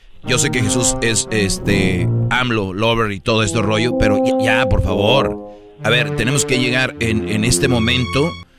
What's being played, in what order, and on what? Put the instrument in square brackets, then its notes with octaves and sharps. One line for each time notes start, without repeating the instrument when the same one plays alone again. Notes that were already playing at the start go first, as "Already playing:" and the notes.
[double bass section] D#3
C3
F#3
F1
A#1
[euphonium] E3
C4
G#2
[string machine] D3
F2
C#6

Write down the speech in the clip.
yo sé que Jesús es este AMLO, lover y todo esto rollo, pero ya, por favor. A ver, tenemos que llegar en, en, este momento